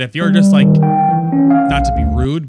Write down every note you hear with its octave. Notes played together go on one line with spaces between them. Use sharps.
G3
D#3
G5
E3
C#4
F5
A#1
D2